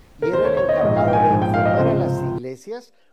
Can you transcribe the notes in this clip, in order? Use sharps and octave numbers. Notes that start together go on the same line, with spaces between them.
A#4
D#2 D#3 C5
C#5
C#5
D#5
A#1 G#2 F3 D#5
F5
G5
G#5
A#1 G#2 F3
G5
F5
D#5
C#2 C3 F3 C5